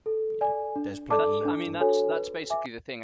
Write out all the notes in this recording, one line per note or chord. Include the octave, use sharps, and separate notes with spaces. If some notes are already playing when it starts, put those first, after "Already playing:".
A4
D5 G#5
D4
A4 D5 A5 D6
D4
F#4 A4 C#5 G#5
B4
E5 G#5 D6